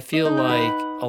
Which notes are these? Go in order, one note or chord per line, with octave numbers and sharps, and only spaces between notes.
D#5
D#4
G5
B4
F#5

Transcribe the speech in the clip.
feel like a